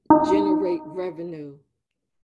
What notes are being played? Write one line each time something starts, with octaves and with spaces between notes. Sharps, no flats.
D#4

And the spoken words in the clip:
generate revenue